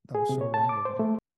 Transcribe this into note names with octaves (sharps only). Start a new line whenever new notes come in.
G#4
C3
C#5
A5
D6
C5
A3